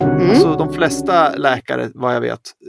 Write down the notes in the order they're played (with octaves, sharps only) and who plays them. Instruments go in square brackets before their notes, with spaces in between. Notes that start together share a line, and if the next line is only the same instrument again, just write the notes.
[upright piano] C2 D3 D#3 [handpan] F#4 C#5 F#5
[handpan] C#4